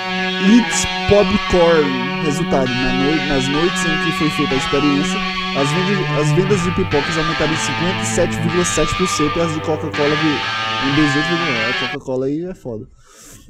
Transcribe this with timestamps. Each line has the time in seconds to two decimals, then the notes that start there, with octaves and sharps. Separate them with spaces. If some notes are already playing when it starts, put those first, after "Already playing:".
Already playing: F#3
0.63 E3
0.72 F#3
2.66 F#3
3.54 G3
3.64 F#3
4.50 E3
4.61 F#3
5.58 D3
6.54 G2
6.91 G2
7.04 A2
7.21 D3
7.32 C3
7.41 B2
7.52 A2
8.49 G2
9.94 G2
10.02 A2
10.09 G2
10.42 A2
10.80 B2
10.91 C3
11.40 E3
11.56 G3
11.73 F#3